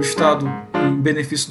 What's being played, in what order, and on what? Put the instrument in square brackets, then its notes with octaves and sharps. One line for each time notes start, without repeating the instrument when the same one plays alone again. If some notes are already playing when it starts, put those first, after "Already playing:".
Already playing: [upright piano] G#4 A#4
[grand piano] F3 G#3 D4 F4
G#2
F3 G#3 D4 F4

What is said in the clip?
Estado em benefício